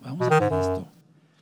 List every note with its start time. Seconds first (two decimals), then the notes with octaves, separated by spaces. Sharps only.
0.20 B2
0.30 D#3
0.40 G#2
0.50 F#2